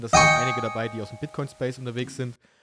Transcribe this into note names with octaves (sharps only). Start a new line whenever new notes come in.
D#5 G5 G#5 C#6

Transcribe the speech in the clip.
Da sind auch einige dabei, die aus dem Bitcoin-Space unterwegs sind.